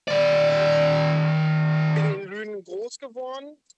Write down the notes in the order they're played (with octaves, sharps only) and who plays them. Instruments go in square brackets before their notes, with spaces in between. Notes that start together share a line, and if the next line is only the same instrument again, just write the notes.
[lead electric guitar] D#3 D5